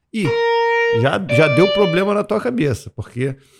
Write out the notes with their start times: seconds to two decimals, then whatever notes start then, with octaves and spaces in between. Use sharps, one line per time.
0.25 A#4
1.30 D5